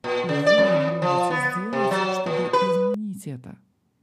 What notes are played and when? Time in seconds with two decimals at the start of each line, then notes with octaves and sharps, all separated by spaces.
0.04 A#2
0.29 C#3
0.46 D5
0.58 F2
1.02 F3
1.30 B3
1.73 C3
1.91 F#3
2.26 A#2
2.53 B4